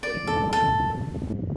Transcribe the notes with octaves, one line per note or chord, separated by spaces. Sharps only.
D5
A4
A4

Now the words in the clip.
داره میفته